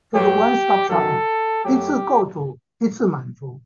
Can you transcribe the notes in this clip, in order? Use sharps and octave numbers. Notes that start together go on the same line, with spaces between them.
G2 F#3 A3 G4
F#2 D#3 F#3 A4
F#2 F#3 A3 G4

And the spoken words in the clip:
就是 one stop shopping。一次构筑，一次满足。